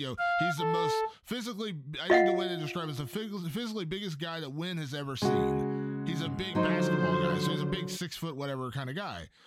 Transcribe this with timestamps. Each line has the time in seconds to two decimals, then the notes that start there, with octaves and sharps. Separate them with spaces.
0.19 F5
0.60 A4
2.10 F4 D#5 F5 F#5
5.22 C#3 G#3 F#4
6.55 D3 F3 F#3 D#4 C5